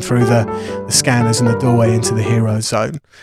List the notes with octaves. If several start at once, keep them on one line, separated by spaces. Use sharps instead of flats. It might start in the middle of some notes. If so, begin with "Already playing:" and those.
Already playing: F#3
F#4
A3
G4
G#4
G2
A4
G2 B4
D3
D3 A4
B4
G2 A#4
F4
F#3
F#4
G2
G4
A3 G4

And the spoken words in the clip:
through the, the scanners and the doorway into the hero zone.